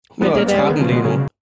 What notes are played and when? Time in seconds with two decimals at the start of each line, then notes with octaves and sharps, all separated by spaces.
0.22 B3 D#4
0.34 C#4
0.38 A#3
0.46 B3
0.54 G#3
0.58 C#4
0.69 D#3 B3
0.81 C#3 F3
0.92 B2 G#3
1.04 C#3 F#3